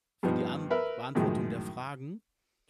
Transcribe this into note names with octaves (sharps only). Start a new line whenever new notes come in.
G2 F3 B3 D#4
A#4 B4 E5
F#2 A2 D#3 F3 G#3